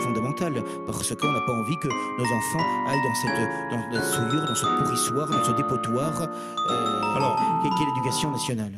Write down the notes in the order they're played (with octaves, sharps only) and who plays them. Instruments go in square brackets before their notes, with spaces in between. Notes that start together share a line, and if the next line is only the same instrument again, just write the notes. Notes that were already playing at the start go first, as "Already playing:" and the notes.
Already playing: [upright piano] F3 A#3 D4 G4 [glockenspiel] C#6 C#7
[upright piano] F3 G#3 C#4
[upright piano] A3 C#4 F#4 A4 [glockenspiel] D6 D7
[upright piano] G#3 C4 D#4 [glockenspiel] C6 C7
[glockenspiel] A#5 A#6
[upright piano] B2 G3 B3 D4 F4 [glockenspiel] B5 B6
[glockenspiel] A#5 A#6
[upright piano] C#3 E3 A3 C#4 F4 [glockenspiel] G#5 G#6
[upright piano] D3 F3 G#3 C#4 F#4 [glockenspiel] F#6
[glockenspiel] E6
E6
E6
[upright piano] F3 G#3 B3 D#4 F#4 [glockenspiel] D#6
[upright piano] A2 F3 A3 D4 F4 [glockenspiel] D#6
[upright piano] F3 A#3 D4 F4
[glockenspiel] D#6
[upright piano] F#3 B3 D4 F4 G#4 [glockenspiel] E6
[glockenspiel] E6
A#5
A5
[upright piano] C3 E3 A3 [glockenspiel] A5
[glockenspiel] B5
[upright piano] D#3 G3 B3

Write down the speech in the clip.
fondamental, parce qu'on n'a pas envie que nos enfants aillent dans cette, dans cette souillure, dans ce pourrissoir, dans ce dépotoir euh, Alors, qu'est l'éducation nationale.